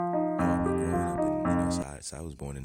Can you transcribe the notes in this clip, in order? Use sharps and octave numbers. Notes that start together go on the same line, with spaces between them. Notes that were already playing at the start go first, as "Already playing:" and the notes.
Already playing: F3
D#4
F2
G4
F3
D#4
F2